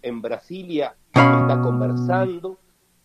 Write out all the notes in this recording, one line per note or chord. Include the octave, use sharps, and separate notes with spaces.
B2 C#4 F5 B5